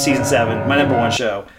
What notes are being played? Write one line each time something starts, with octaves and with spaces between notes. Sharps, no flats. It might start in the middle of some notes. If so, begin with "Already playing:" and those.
Already playing: C#3 F5
G#1
G#1
F#2
C#3
G#1
F5